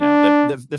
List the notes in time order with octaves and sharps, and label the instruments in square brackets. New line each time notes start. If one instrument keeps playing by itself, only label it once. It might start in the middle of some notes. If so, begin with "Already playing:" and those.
Already playing: [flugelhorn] D4